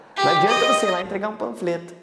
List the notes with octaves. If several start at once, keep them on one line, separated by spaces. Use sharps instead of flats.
G4
D#5